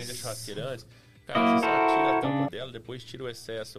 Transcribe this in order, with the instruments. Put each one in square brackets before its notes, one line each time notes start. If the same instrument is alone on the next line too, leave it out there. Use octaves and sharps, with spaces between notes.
[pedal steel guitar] F#3 A#3 E4 D#5
E4 F#4 A4 A#4 C5
C#3 D4